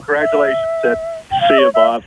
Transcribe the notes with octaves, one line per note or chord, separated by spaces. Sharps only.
E5
G5
F5
E5
C#5
E5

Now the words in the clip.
Congratulations, Syd. See you, Bob.